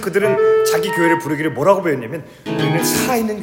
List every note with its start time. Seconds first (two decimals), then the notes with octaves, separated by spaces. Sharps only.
0.22 C3
0.37 A4
0.88 A#5
2.46 C#3 E3 A3 D#4
2.59 D#3 G#4 G5 C#6
2.78 D#3 B3 F4
2.94 A3 D4